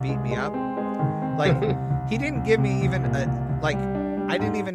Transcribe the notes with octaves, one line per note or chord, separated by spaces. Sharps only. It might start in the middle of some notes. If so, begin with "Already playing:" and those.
Already playing: C2
G#3
G#3
C4
G#3
D#3
C4
C2
C2
C2
C3
C2
C3
C2
A#2
C2
C2
G3
D4
G3
G#2